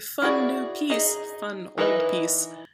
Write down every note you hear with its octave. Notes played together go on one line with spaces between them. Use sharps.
E4 F#4 G#4 C5 D5
D#4 G#4 D#5
E3 D#4 E4 B4 D#5